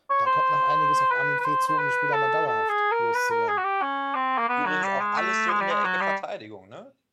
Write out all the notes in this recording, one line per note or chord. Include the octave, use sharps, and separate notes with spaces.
C#5
C5
B4
B4
C5
C5
B4
A4
A4
G#4
A#4
B4
A#4
G#4
F#4
G4
C#4
C4
A#3
B3
F#3
G3
G#3
A3
G#3
G3
G#3
F#3
G3